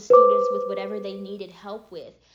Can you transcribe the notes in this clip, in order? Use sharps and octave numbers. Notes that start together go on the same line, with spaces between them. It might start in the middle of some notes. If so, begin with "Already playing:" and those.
B4 C5 D6